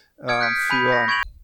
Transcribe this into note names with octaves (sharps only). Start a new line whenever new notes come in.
D#6 F6 G#6 C#7 D7
F#6 G6 B6
G#5 B5 G6 D#7
A#6
C#6 G#6 D7 F7 F#7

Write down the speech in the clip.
äh, für,